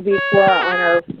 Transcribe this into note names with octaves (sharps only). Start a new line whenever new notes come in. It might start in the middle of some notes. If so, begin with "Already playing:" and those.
C#5
A#4
F#4
G#4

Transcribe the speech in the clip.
week were on our